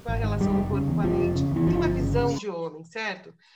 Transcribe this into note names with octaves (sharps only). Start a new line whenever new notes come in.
G#1
G#2
F1 G3
F1
C#3
E2
F1 F3
F1
C#3
E2 E3
G1 F3
G1
C#3